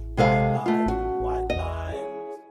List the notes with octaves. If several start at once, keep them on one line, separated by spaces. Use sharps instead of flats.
C3 G#3 A4 F5
A3 F4
F#4
D#5